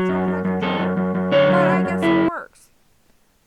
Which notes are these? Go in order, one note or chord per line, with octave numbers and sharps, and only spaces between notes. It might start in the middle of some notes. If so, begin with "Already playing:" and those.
Already playing: F#3
F#2
F#2
F#2
F#2 A4
F#2
F#2
F#2
D3 C#5
F#3
F#2
F#2
E4